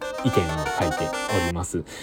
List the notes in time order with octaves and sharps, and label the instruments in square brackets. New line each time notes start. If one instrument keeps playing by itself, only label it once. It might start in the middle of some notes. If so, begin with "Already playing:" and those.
[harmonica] D4 [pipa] C5
[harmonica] D#4
[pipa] C4
[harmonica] D4
[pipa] G4
A3
[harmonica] D#4
[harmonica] F#4 [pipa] A#4
[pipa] C4 [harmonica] D#4
[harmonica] F#4
[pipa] C4 [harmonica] D#4
[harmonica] D4 [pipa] A#4
[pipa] A3 [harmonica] C4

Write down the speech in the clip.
意見を書いております。